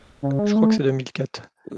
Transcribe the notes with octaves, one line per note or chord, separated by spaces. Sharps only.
C#3
G#3
A3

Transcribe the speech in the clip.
Je crois que c'est 2004.